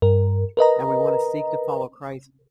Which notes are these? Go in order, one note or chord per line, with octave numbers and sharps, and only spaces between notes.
G2 A#4
A#4 B4 D#5 A#5